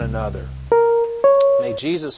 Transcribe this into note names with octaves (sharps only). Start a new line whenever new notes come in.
C2
A#4
C#5